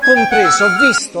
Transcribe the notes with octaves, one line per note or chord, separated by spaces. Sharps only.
G#6
G5
F#5
E6
F6
F6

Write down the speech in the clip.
compreso, ho visto,